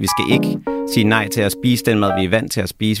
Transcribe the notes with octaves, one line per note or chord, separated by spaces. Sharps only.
G#5 B5 D6
D3 F3 G#3 B3 D4
C#4 A#4
D5 E5 G5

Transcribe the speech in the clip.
Vi skal ikke sige nej til at spise den mad, vi er vant til at spise.